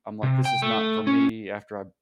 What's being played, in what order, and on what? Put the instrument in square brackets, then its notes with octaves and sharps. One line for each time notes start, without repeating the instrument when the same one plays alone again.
[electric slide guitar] C3
G5
A3
C#4